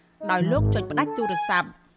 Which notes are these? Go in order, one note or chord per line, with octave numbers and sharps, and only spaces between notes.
D#4
E3
G#1
F#3
D3
A4
G#5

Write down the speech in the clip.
ដោយលោកចុចផ្ដាច់ទូរស័ព្ទ